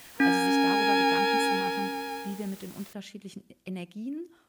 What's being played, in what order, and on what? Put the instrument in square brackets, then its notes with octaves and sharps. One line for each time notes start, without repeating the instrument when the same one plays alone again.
[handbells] C#4 [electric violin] A#4 G#5